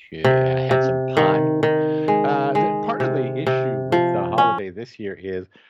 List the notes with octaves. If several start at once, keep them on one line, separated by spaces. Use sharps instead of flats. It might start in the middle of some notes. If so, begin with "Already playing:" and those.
C3
C3
D#3
D#3
G#3
G#3
C3
C3
F3
C#4